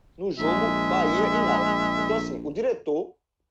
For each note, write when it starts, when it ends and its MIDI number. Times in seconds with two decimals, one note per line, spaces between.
0.39 2.63 34
0.39 2.22 56
0.39 2.34 76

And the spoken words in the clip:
no jogo Bahia e Náutico. Então, assim, o diretor